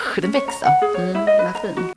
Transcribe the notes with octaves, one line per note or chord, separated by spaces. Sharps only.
C#4
C#5
A#5
F#5
G#4
C#5
E4
D#5
B4
A#5
F#4